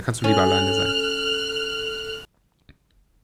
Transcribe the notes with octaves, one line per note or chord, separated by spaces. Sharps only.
C#4 A4 F6 F#6